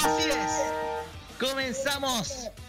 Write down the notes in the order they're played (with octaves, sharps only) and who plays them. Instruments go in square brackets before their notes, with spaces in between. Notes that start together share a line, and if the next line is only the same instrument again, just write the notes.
[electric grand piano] D#4 A#4 D#5 G5 A5 A#5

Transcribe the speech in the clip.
Así es. Comenzamos